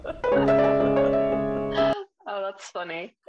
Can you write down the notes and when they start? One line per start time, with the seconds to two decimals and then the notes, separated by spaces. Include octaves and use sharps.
0.24 B4
0.31 G#3 C#5
0.35 C#3
0.48 E5
0.58 D5
0.64 E5
0.80 C#3 G#3 D5
0.96 C#5
1.13 E5
1.30 C#3 G#3
1.78 C#3 E5